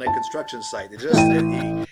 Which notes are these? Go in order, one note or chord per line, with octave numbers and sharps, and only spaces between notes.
A5
A1 E4 G5 D#7